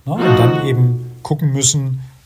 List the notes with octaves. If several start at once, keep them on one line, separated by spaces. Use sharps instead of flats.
F3 A3 D#4 F#4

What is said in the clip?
Ne? Und dann eben gucken müssen,